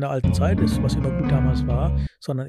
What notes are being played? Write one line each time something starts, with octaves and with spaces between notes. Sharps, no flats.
F2
G#2 A3 D4
C2 A#2 D#3
F3
C#2 D3 B3
C#2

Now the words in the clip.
der alten Zeit ist, was immer gut damals war, sondern